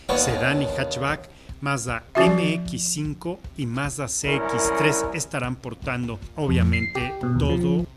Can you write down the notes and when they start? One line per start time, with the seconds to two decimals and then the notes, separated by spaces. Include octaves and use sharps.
0.09 D#2 B3 D4 C#5
2.15 F3 C#4 F#4 E5
4.23 C2 F#2 C#4 E4 A#4
6.48 F2
6.73 C7
6.95 G4
7.23 B2
7.36 D#2
7.49 F3